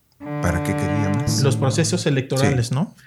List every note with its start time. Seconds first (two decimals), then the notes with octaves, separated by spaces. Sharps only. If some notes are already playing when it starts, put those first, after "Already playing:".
0.23 D3
1.27 A2 D#3